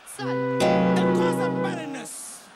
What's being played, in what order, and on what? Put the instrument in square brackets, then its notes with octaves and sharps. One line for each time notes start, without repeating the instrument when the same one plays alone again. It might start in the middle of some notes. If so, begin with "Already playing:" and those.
[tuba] C3 [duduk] B4
[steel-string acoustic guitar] D#3 C#4 [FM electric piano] F#3 A3 F4